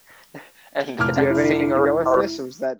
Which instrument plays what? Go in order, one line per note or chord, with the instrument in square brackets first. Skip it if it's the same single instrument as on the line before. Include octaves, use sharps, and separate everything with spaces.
[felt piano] F1 D6 F6
[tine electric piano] E4